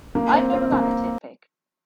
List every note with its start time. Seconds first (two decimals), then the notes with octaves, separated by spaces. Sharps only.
0.15 A#3
0.34 C4
0.53 C4
0.72 A#3